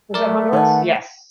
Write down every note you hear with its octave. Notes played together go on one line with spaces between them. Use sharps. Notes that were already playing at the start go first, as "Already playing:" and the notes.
A3 A#4 D5
D#3 A4 B4 F#5 G#5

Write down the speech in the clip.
Was that Honduras? Yes.